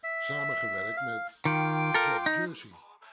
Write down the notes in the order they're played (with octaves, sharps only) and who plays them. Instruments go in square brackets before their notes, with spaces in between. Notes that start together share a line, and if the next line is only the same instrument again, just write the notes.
[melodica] E5
F5
[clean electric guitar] D#3 [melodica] F4 G5 D6
[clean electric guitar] A4 A#4
D#4